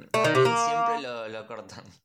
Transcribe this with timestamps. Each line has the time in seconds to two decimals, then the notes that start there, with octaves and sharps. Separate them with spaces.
0.14 A3
0.24 D#3
0.35 C3
0.45 A#3